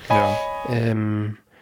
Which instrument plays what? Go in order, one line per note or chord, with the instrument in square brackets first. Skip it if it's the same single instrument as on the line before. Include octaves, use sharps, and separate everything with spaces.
[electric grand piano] C#5 D#5 G#5 B5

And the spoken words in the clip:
Ja. Ähm,